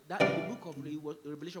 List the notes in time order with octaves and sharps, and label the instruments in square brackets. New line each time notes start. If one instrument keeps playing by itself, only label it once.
[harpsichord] E3 G3 D4 D5 F5